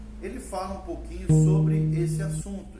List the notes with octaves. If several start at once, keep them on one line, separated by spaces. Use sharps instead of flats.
D#3